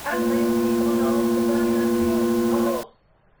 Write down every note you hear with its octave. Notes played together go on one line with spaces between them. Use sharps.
A3 A#3 F4 B4